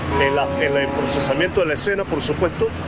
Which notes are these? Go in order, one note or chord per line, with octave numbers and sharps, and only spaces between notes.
C#3 F#3 C#4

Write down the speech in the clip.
en, el procesamiento de la escena, por supuesto,